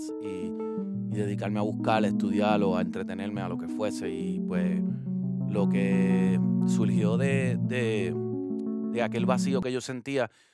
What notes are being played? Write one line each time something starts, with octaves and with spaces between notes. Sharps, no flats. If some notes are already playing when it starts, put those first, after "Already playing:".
Already playing: D#4
A4
A4
A3
A4
G3
A#2
A#2
A#2
G#3
B3
D#4
G#3
A#3
D#4
F3
A#3
A3
A3
A3
C3
B3
D#4
D#4
G4
F#3
A3
F#3
A3
C3
F#3
C3
C3
F#3
B3
F#3
F#3
B2
A#3
F#3
B2
F3
A#2
A#2
A#2
A3
A3
F#4
F#4
C#4
A3
A3
A3
A#2
F#3
F#3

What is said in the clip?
y, dedicarme a buscar, a estudiar o a entretenerme a lo que fuese. Y pues lo que surgió de, de, aquel vacío que yo sentía